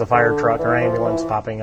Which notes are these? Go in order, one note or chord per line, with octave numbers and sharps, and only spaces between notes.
D3
E3
F3
E3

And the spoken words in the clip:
a fire truck or ambulance popping